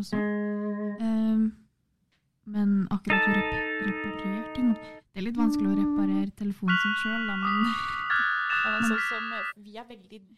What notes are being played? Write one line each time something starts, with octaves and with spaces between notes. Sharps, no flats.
G#3
D#4 A4 A5
D4
C#6 F6 F#6 B6 F7 F#7
D6 D#6 B6
D6 F6 F#6 G#6 A6
D#6 F#6 G#6 A6 E7 F7
F6 A6 B6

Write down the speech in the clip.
også. Uh, men akkurat å rep reparere ting Det er litt vanskelig å reparere telefonen sin sjøl, da, men Ja, men sånn som eh, Vi er veldig